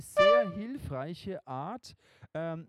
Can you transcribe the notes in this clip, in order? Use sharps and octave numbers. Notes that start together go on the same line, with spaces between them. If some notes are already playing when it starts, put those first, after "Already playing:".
D5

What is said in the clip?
sehr hilfreiche Art, ähm,